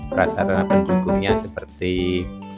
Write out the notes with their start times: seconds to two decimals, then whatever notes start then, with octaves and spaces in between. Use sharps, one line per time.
0.12 C4
0.25 A3
0.40 G3
0.55 G3
0.70 G3
0.89 F#3
1.08 G3
1.29 A3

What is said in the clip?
prasarana pendukungnya seperti